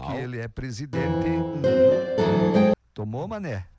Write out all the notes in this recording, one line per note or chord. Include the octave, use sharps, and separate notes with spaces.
F2 E3
C4 F#4 C5
D5
D2 G#2 E3 F#3 A4
G#3 C5 G5